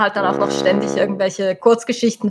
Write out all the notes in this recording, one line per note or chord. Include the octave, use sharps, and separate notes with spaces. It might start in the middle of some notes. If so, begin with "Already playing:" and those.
C#2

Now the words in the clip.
halt dann auch noch ständig irgendwelche Kurzgeschichten